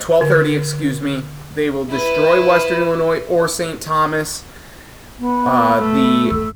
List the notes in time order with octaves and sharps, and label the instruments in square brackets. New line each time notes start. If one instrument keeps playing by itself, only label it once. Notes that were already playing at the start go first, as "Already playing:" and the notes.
[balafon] D3
[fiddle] E4 B4
[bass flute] B3
[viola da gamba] A3 [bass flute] A4